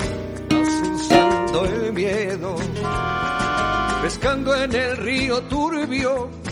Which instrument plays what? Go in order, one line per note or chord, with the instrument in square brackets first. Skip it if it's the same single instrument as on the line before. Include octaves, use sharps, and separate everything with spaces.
[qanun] D#4
F4 A#4 D5 F5
[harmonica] F4 F#4 D5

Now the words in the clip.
asusando el miedo, pescando en el río turbio